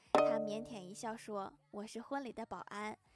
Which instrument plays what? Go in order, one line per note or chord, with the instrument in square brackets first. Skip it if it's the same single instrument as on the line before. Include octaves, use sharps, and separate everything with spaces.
[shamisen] D3 D#5